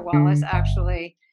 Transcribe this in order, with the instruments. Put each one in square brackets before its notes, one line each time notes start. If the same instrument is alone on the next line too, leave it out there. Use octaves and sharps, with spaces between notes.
[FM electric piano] D3
G1